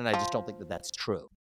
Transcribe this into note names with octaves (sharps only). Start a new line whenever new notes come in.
F3